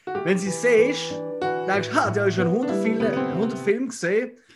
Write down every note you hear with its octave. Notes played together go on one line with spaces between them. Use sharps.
F#4
A3 G4
E3
E3
D4
E3 F#4
A2
A2
B3
D4
G3 E4
A3
C3 B3
B3
C4
C3